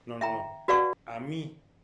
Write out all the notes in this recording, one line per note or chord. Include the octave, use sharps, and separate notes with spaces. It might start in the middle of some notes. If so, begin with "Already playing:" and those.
E5 G5 A#5
F#4 B4 D5 F5 F#5 C#6